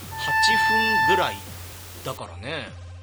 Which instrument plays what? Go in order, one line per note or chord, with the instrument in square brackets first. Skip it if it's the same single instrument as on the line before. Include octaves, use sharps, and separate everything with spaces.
[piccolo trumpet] A5